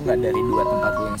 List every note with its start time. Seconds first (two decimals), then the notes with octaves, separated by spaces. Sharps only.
0.06 F#4
0.34 C6
0.53 B5
0.66 D#5
0.83 F6
0.97 C#6